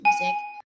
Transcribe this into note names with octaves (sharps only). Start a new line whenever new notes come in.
G#5